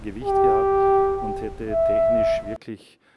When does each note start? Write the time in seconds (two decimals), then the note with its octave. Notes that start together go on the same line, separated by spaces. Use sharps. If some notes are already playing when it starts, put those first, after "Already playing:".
0.24 G4
1.69 E5